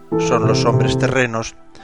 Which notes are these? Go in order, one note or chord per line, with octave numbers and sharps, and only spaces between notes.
E3 A4
C3
C3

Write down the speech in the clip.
son los hombres terrenos,